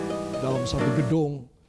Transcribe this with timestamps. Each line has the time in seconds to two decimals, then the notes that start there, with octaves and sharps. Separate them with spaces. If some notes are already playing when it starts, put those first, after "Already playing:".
Already playing: G#2 E3 G3
0.10 D#5
0.33 D#5
0.51 C5
0.55 C#5
0.78 A2 F#3 A#3 D4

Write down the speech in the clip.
dalam satu gedung,